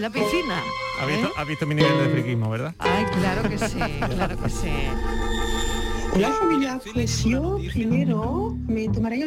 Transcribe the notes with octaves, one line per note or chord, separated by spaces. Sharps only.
F2 G#3 C5 C6 C#6
D#3 F3 B4 C#5
F1 F2 G4 G#4 B4
A2
A4
D#1
C2
E3 F3 A3
D1 B3
A#1 G#2 G3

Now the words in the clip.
la piscina. ¿Ha visto, ¿eh? ha visto mi nivel de friquismo, verdad? Ay, claro que sí, claro que sí. Hola familia, yo primero me tomaría